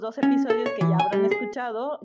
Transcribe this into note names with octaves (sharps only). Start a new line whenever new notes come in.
C#4
A4
C#5
E3
G#5
G3
G#4